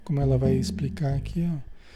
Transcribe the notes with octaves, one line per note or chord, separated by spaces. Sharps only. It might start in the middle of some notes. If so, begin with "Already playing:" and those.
B1 C3
E2 F#3 G#3 A3
G#1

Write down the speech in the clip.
como ela vai explicar aqui, ó,